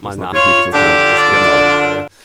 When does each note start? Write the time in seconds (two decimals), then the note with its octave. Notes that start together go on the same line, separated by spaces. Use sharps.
0.34 F4 C#5
0.73 D3 D4 F4 G4
1.18 D5